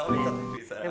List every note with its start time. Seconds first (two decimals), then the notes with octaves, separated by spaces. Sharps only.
0.08 B2 G3 B3 D6
0.18 C6